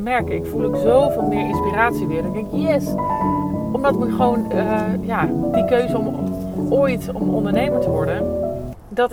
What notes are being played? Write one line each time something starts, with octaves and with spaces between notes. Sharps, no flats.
E2
D3 A3
B4
C#5
E2 D5
E5
D3 A3 F#5
A5
E2 B5
D3 A3
G1
F#2 D3
G1
B5
A5
F#2 D3 B5
A1
A2 F#3 A3
A1 A5
A2 F#3 A3
F#2
C#3 E3 B3
D5
F#2 E5
C#3 E3 B3
F#2
F#3
D3
F#2
D3 F#3
E1 D5
B4
C#5
E2 B2
C#5
E1 D5
E5
B2